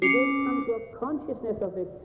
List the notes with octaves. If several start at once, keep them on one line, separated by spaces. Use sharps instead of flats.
C#4 D6 C7 C#7 F7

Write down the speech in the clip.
They don't come to a consciousness of it